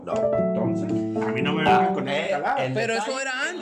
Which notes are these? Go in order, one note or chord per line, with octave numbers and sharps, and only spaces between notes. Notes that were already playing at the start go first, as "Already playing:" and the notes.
A3 E5
D5
E5
F#3
A2
A2
A3
F#3
G3 F#5